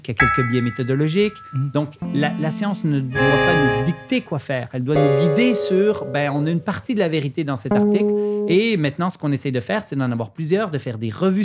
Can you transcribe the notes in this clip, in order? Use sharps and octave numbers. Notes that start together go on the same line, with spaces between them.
E6 G#6 B6 C#7
F3 A3 C4
B1 A#2 C#3 C4 G#4 D5 D#5 G#6
G4 G#4 B4 C#5 D5 F5
G#3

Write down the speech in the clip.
qui a quelques biais méthodologiques. Mhm. Donc, la, la science ne doit pas nous dicter quoi faire. Elle doit nous guider sur, ben, on a une partie de la vérité dans cet article. Et maintenant, ce qu'on essaie de faire, c'est d'en avoir plusieurs, de faire des revues